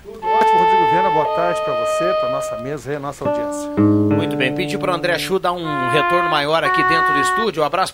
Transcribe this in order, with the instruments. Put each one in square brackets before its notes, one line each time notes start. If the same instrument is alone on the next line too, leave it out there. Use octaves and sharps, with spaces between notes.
[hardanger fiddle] A4
D#5
[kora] D4
G#2
D3
[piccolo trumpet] F4
[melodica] F#4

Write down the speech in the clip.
Tudo ótimo, Rodrigo Viana. Boa tarde para você, para nossa mesa e a nossa audiência. Muito bem, pedi para o André Chu dar um retorno maior aqui dentro do estúdio. Um abraço